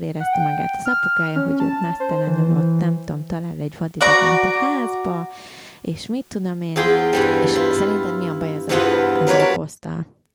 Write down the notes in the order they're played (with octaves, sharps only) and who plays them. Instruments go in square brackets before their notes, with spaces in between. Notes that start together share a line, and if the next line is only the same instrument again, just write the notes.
[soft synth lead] F#5
G5
F6
C#4
A5
C5
E3
[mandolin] F#4 D5 A#5
[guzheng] E2 F4 G#4 G5 C6
G2 E3 G3
E4 F4
E2 G2 E3 B3 F4 F#5
F#3 A#4 B4 C#5 D5
A5